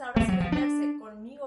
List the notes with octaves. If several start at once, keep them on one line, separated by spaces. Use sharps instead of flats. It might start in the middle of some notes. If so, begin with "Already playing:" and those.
A3
F#3
F3
D4